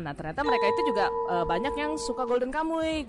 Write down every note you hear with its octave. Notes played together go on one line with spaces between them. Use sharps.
A#4 A5 B5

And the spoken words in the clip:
Nah ternyata mereka itu juga uh, banyak yang suka Golden Kamuy.